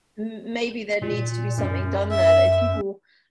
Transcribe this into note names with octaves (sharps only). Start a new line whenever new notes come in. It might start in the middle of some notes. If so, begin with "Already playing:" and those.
A#2
F#2
E5